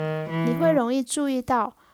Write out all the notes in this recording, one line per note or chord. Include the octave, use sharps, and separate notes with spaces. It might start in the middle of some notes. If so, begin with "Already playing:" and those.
Already playing: D#3
E3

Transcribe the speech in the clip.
你会容易注意到